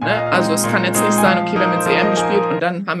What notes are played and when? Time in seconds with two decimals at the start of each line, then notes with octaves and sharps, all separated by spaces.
0.02 A#2 G#5
0.09 F5
0.17 D#5
0.26 F5
0.32 G#3 C4 D#4
0.64 A#2
0.94 G#3 C4 D#4
1.18 G#5
1.25 F3 F5
1.56 A#3 D#4
1.76 C5
1.86 F3 A#4
2.02 D#5
2.16 A#3 D#4 G#5
2.33 A#4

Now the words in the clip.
Ne? Also es kann jetzt nicht sein, okay, wir haben jetzt EM gespielt und dann haben